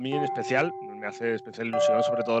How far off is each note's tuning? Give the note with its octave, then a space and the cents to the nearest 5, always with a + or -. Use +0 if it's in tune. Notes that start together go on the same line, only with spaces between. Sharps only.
F#4 +25 G5 +0
D5 +0 F#5 +0 D6 -30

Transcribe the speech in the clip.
mí en especial me hace especial ilusión, sobre todo